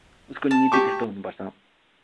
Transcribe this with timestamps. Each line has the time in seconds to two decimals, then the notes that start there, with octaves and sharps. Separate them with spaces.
0.51 A5
0.72 G4 C#6 D6